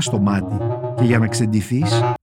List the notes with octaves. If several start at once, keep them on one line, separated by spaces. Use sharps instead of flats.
B2
A#2
G#2
F#2
G#2
A#2
B2
B2
A#2
G#2
A#2
G#2
A#2
B2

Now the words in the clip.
στο μάτι και για να ξεντηθείς